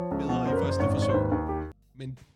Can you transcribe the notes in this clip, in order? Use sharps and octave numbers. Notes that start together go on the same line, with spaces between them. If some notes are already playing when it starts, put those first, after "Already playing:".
Already playing: F3 C#5
C#2
B2
F#2 C5
A#4
B4
F#1
C5
G#1 C#5
D5
G#1
C#5
C5
D#2 B4
D#2
G4